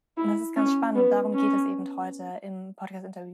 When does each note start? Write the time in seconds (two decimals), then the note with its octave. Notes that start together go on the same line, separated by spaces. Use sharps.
0.17 E4
0.56 C#4
0.95 B3
1.34 C#4